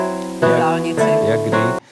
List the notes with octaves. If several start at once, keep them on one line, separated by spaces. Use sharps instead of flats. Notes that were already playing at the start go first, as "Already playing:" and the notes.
Already playing: F#3 C4 E4
E3 B3 F#4
D3 A3 E4
F#3 C4 F#4